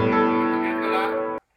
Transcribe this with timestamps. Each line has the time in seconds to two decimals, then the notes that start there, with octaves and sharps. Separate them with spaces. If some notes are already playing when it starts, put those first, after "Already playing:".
Already playing: A2 G3 B3 B4
0.12 A4
0.86 A4
0.94 B4
1.12 C#5